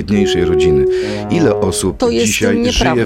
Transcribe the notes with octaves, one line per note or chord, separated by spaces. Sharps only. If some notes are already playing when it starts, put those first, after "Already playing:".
F#4
G#2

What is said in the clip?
Biedniejszej Rodziny. Ile osób To dzisiaj żyje nieprawda.